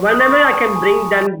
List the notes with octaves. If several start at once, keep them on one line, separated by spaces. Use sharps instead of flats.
D#6
C#6
B5
A5
G#5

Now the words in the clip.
whenever I can bring them